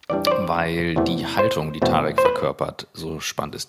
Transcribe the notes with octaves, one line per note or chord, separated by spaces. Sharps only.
F2 E3 G3 D4 D5
D5
C5
E2 C3 E3 A3
C5
E2 B2 A3 C4
C5
B4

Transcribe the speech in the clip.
weil die Haltung, die Tarek verkörpert, so spannend ist.